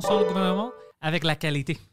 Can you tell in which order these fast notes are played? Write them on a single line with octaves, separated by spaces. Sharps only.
D5 B4 A4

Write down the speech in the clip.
sans le gouvernement? Avec la qualité.